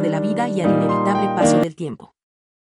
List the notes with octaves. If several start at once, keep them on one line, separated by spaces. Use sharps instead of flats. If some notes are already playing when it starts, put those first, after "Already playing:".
Already playing: D#3 G3 D4
A#2 G3 A#3 D#4
C6
G5
D#3 A#3 D4